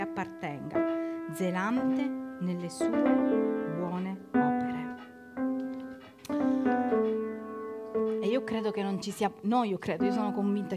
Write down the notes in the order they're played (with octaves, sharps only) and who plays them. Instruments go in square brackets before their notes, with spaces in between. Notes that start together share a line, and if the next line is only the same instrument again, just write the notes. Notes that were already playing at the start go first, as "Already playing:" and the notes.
Already playing: [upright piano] E4
E4
C4
E4
D4
C4
D4
A3
B3
C4
D4
C4
B3
A3
A3
B3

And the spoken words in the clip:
appartenga, zelante nelle sue buone opere. E io credo che non ci sia, no io credo, io sono convinta